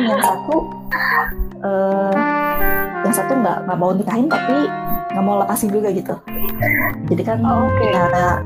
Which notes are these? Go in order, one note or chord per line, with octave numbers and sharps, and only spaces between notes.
A#5
D4
G4
F4
F4 F#4 F5 F6
A2 D4
A2 D#3
A1 G2 C5
D1 C3 A3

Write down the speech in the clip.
yang satu eh yang satu nggak nggak mau nikahin tapi nggak mau lepasin juga gitu. Jadi kan Oh, oke. ya,